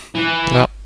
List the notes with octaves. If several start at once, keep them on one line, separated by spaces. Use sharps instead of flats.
E3